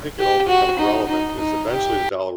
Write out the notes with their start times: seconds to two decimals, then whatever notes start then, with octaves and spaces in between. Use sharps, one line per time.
0.19 G4
0.48 F#4
0.79 D#4
1.09 D#4
1.39 D#4
1.70 G4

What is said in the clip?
think it all becomes relevant is eventually the dollar